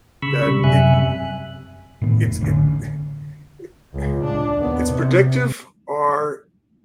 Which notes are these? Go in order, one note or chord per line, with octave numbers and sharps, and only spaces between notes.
C#3 B5 C#6 E6
C3 G3
F#2 C3 E5 G#5 F#6
A2 D#3 B3
F1
A1 D3 F#3 C#4
C#2
D4
D#2 B3
C3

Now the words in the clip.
that it, it's it, it's predictive or